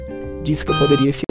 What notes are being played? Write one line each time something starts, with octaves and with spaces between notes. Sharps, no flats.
D#3 D#6 G6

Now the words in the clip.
disse que eu poderia